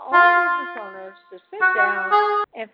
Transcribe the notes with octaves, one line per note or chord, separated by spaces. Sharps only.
F4
F#4
F#4
G#4